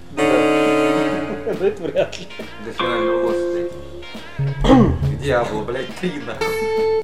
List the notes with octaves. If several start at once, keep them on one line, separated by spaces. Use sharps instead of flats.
D3 C#4 D#4
F4 C5 C#6 D6
C#3
D#1
C3
E2
C#3
A4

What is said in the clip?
Да. Но это вряд ли. До финального босса стоит. Диабло, блядь, три нахуй.